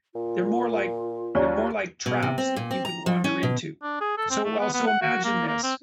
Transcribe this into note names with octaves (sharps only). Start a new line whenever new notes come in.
A#2 F4
D#2 C#4 C#5 D5 A#5
B2
C3
C4
A#2
C4
A#5
F3
C#4
B2
D4
G#4
A4
C4
A3
B3
B3
F#5
F#4
A#3
A#3
C4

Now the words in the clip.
they're more like they're more like traps that you can wander into. Okay. So well, so imagine this.